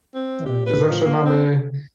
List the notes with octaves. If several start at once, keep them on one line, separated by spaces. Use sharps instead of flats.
C4
G4
B4
F3
A#3
C4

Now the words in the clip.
Czy zawsze mamy